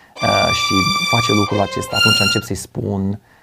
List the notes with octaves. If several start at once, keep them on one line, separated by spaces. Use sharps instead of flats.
D6
C5
F6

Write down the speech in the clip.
Uh, și face lucrul acesta, atunci încep să-i spun